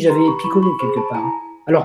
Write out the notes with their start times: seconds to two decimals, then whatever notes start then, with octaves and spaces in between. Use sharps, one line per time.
0.09 G4 A#5 C6
0.13 B4
0.27 B5 C#6
0.44 E4 B5 C#6
0.63 B5 C#6
0.79 G#4 C5 B5 C#6
0.97 A5 B5
1.14 E4 G#5 A#5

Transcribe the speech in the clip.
j'avais picolé quelque part. Hein. alors